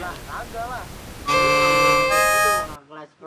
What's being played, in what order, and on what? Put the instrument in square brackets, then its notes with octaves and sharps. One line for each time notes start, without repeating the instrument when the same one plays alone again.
[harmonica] D3 D6 [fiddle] C5
[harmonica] D#5 G#5